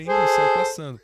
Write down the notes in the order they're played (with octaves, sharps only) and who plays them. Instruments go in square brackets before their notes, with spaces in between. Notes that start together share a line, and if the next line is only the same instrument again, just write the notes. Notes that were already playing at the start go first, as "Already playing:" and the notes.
[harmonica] G#4 A4 C5